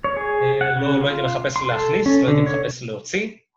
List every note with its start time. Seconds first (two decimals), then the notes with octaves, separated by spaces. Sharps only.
0.04 C#5
0.17 G#4
0.61 F#5
0.76 C#3
1.01 F4
1.56 C6
1.72 A4
2.06 C#4
2.28 D3
2.46 C#5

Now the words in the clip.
אה, לא, לא הייתי מחפש להכניס, לא הייתי מחפש להוציא,